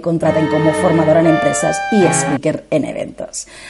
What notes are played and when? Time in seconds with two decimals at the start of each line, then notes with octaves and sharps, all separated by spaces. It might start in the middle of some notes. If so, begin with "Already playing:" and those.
0.21 F#2 D#4 A4
1.24 D5 F5
1.62 G5
2.00 C#3 E3 C#4